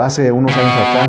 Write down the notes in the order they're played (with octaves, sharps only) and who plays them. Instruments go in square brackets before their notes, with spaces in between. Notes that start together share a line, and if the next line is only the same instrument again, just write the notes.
[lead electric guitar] C#3
B2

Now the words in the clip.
hace unos años atrás